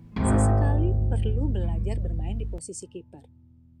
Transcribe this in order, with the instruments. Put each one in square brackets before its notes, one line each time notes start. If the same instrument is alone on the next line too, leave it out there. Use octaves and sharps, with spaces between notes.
[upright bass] G#1 D2